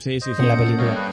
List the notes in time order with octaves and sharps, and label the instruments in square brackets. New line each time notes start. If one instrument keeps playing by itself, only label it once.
[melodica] C5 D#5
[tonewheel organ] A#3 C#4 [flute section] A4 G6 [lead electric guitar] F#5
[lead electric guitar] G2 [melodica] C#5 D#5 F5
[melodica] B4